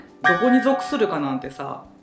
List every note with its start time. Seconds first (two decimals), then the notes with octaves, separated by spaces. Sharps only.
0.24 F#5 D6 G6 G#6 A#6